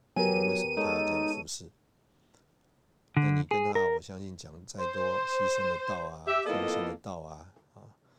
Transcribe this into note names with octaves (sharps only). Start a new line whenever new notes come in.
F#3 B3 G4 A#4 G#5 D#7
G#3 D#4 A4 C#5
D3
G#4
A#4
C5
G4 E5
F2 A#3 B3 E4 A4 D#5